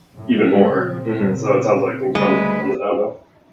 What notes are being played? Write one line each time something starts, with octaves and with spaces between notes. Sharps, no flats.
F#2 A2
A#2 C#3 C4
D2 G3 G#3 B4